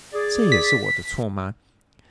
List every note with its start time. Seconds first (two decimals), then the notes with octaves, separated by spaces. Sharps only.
0.13 G#4 D5
0.52 B6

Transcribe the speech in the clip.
这也是我的错吗？”